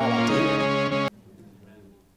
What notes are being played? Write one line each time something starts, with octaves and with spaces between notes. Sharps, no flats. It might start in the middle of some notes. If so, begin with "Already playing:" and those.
Already playing: A#2 A#3 C#4
F4
C#3 G#3 C#4 D#4
C#4
C#3 G#3 C#4